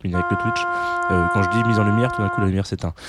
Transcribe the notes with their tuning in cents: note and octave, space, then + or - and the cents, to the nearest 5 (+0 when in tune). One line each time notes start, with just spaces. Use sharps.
F4 +5